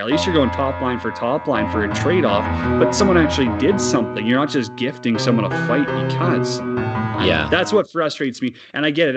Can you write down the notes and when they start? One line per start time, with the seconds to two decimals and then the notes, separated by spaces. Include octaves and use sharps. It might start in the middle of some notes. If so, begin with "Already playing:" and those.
0.11 F2
1.55 F2
1.73 G#2
1.91 A2
2.28 F2
2.45 E2
2.63 B2
2.81 F2
2.99 E2
3.23 F2
3.47 G#2
3.71 B2
5.14 C3
5.51 E3
5.69 E3
5.88 C3
6.23 B2
6.59 B2
6.77 A2
6.95 A2
7.14 G#2